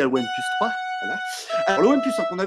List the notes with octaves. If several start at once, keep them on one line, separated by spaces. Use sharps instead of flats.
F#5
E5